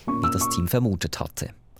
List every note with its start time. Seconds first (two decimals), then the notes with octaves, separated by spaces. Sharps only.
0.07 A#2 A#3 C#4 C#6
0.24 E6
0.41 C#6